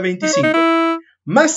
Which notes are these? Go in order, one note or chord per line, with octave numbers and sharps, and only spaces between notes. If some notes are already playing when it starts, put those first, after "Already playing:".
D#4
C#5
D#4
E4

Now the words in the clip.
25 más